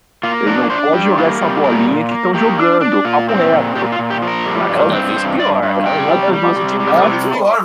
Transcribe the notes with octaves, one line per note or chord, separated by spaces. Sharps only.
A#3 F4
D4 A#4
D4 C5
G3 G4
A#3 F4
G3
A#2 A#4
A#2
A#3
A#3 G4
D4
D4
A#2 F4
C4
A#2
A#2 G4
F4
A#2
G4
F3
A#4
G3
G2
C4
G2 C5
G2 D5
G2
C3 G5
G3
G3
C3
G3
C3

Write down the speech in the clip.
Ele não pode jogar essa bolinha que estão jogando. Papo reto. Tá cada vez pior. A cada Cada jogo que passa o time Cada vez pior.